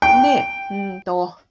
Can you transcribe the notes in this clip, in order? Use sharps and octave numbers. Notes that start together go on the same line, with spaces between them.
G5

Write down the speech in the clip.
で、うんと、